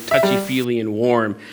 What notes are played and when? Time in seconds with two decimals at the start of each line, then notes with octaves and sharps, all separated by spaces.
0.11 E5
0.23 G3